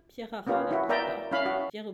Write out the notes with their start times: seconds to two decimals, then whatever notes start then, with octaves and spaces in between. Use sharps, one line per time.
0.47 A#3 B3 C#4 F4 G4
0.71 E4 F#4
0.89 B3 A#4 D5 E5 G5 A#5
1.31 C#4 E4 F5 B5
1.46 F#4